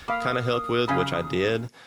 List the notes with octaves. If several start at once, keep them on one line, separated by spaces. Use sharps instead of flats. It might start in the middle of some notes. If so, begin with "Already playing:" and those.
A#3 F5 B5 D6 D#6
F2 C#3 F#3 F5 G#5 B5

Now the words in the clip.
kind of helped with, which I did,